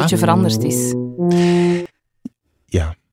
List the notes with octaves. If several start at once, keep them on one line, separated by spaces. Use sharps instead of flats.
A2
B2
F3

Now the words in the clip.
beetje veranderd is. Ja.